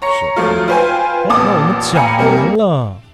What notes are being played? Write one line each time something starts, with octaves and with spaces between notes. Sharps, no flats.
C#5 A#5 C#7
F3 F#3 A3 F4
F4 B4 C5 G5 G#5
A1 A#2 B3 A5 D6 D#6
F5 G5 G#5 A#5 B5 C#7
F2 G3 A#3 A#4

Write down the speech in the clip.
是，嗯好了，那我们讲完了